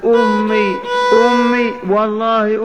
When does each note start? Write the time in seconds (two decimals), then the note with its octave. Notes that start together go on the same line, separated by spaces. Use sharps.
0.14 B4
0.49 B4
0.85 B4